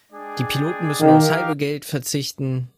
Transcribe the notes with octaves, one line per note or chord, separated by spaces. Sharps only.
G#3 D4 G#4 D5 G5
D#3 D#4 G4 A#4 F5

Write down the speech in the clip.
Die Piloten müssen aufs halbe Geld verzichten.